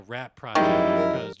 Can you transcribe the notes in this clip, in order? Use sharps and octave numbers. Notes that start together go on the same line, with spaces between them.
F#2 D#3 F3 G3 G#3 E4 D#5
A#4